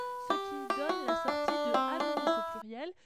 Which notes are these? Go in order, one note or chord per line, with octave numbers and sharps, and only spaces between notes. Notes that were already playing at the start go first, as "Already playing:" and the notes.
Already playing: B4
G4
G4
F#4
E4
D4
D4
C4
D4
D4
E4